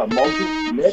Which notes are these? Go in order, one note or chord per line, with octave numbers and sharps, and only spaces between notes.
A4
D#5
D#4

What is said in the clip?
A multi mix?